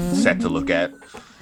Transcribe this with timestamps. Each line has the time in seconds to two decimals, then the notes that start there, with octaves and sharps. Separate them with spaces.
0.12 C#4
0.21 B3
0.30 F#3
0.40 A#3
0.49 C#4